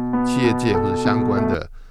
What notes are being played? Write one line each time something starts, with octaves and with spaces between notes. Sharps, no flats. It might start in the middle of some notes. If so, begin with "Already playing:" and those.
Already playing: B2
B3
B2
A4
B2
A3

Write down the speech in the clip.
企业界或者相关的